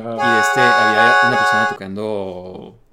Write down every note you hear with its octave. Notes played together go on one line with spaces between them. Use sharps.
G#4 C#5 F#5
G#4 C#5 F#5
G#4 C#5 F#5
G#4 C#5 F#5